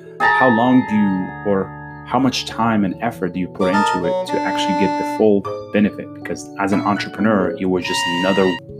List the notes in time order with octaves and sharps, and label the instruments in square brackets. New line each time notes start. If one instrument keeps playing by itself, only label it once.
[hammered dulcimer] G#4 A5 A#5
[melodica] F#3 D6
A#4 D#5 A5
F#3
D4
[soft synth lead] G#2 [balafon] G#4 C5 D#5 [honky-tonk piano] D6
[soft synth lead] A#2 [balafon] D4 B5 D6 [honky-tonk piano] E5 C#7
[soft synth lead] F#5 [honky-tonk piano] F#6
[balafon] G3 B3 E4 [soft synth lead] A3
[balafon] F#3 E4 C5 [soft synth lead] G#4
[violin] A#5 B5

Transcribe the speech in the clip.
how long do you, or how much time and effort do you put into it to actually get the full benefit? Because as an entrepreneur, it was just another